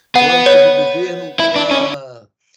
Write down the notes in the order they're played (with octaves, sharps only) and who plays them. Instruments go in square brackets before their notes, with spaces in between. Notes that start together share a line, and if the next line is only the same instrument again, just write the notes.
[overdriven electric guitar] B3 [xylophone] F#5
[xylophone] C#5
[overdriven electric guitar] E4
D4
C#4